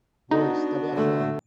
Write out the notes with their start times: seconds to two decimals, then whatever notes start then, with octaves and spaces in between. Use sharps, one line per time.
0.31 B3 D4 D#4 F#4
0.92 D3 A3